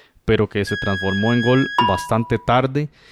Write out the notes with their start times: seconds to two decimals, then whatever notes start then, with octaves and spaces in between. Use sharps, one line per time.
0.67 G#6
1.78 B5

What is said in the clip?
pero que se transformó en gol bastante tarde,